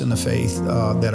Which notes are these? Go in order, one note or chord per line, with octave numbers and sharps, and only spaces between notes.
F2
A#3
F3
A#3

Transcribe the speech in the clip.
in the faith uh, that